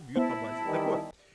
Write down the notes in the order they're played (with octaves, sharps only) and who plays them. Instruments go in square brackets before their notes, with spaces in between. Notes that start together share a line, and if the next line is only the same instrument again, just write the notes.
[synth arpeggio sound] B3 C5 [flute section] E4 A5
[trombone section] D#3 E3 G3